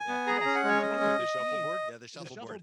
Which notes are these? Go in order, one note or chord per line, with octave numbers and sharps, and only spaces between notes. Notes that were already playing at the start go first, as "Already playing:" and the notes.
Already playing: G#5
B3
G#4 A#5
C#4 A#5
F#5
G#3 C#5
C#4 D#5
G#3